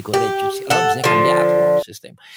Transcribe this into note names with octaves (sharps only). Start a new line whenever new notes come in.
G4
A4 F#5
D3 F3